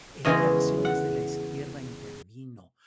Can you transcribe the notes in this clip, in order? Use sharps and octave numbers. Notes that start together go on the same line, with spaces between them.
E2 C#3 E3 G#3 C#4 D#5
F#5